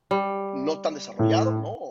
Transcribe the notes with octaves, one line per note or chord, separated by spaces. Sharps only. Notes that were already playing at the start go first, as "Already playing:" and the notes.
G3
A2